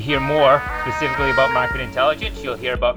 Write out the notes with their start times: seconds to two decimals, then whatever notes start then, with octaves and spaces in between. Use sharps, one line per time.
0.10 D#4
0.39 B3
0.70 D#4
1.15 A#4